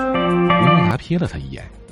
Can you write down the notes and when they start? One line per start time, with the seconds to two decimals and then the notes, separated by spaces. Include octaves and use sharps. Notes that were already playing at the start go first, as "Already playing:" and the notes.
Already playing: C4
0.14 F3 D5
0.50 F3 D5
0.67 D5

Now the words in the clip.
吴孟达瞥了他一眼，